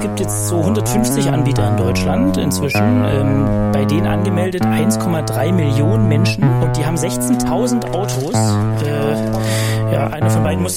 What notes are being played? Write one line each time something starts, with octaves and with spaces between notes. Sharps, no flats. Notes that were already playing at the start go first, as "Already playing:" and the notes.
Already playing: G#2
F#2
G#2
A2
B2
C#3
B2
G#2
F#2
G#2
A2
C#3
B2
A2
G#2
A2
A2
F#2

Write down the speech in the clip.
gibt jetzt so 150 Anbieter in Deutschland inzwischen. Ähm, bei denen angemeldet 1,3 Millionen Menschen und die haben 16.000 Autos. Äh, ja, einer von beiden muss